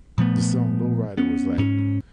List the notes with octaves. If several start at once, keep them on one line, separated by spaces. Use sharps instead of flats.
A#2 F3 A3 B3
B3 C#4
G#2 C#4